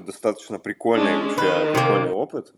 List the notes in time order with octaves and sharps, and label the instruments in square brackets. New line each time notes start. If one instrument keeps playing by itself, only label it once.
[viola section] G#3 C#4 D4
[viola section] D#3 [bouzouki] B4
[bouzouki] C3 A#3